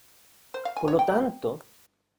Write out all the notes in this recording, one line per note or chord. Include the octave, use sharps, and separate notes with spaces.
C5
F5
G#5
C#5
G5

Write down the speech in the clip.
Por lo tanto,